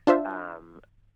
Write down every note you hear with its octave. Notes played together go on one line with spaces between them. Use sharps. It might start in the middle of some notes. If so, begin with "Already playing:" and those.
D4 F4 C5 E5